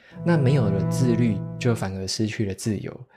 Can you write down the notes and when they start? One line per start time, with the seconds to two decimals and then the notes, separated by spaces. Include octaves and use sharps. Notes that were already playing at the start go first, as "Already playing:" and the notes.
0.15 A#1 E3